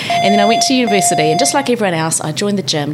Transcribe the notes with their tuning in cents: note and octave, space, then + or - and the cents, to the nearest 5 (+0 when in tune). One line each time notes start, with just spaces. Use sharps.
F5 -15
F5 +5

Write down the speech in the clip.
And then I went to university, and just like everyone else, I joined the gym